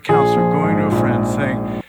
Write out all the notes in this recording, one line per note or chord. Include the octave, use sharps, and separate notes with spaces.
A#1 G#4
F3
G#2
A#1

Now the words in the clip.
counselor, going to a friend, saying,